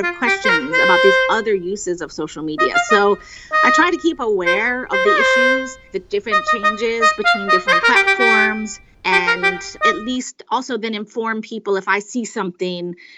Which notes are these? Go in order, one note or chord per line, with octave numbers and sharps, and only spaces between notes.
F4
G4
C5
A#4
C5
D#5
F5
D#5
D#5
C5
C5
D#5
C5
D#5
D#5
D#5
D#5
F5
D#5
C5
D#5
A#4
G4
G4
G4
G4
A#4
G4
D#5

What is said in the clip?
of questions about these other uses of social media. So, I try to keep aware of the issues, the different changes between different platforms, and at least also then inform people if I see something